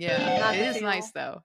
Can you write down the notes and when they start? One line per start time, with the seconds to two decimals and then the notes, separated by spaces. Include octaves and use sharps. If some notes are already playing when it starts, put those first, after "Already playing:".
0.09 C5
0.19 D4
0.28 F#5
0.38 D#5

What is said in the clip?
Yeah. Not it is nice though.